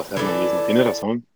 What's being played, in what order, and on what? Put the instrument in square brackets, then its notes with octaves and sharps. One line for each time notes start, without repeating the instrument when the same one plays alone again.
[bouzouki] E3 A4 A#4 D5